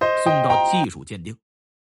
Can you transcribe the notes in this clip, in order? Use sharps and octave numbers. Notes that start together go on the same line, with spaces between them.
C5 D#5
D#5 G5
G5 A#5